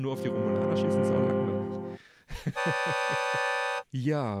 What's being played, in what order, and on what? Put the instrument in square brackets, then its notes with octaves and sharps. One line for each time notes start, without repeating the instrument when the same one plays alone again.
[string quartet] G#2 C3 F3
[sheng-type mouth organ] B4 C#5 D5 G5 A5 D#6